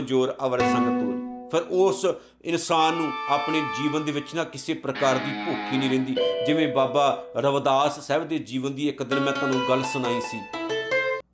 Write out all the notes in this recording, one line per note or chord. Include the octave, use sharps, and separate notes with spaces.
B3 F#4
A4 D6
G#2
B4 C5 D5 E5 C6
C#4
C#4
B4
A5
B4
A5
E4
A4
C5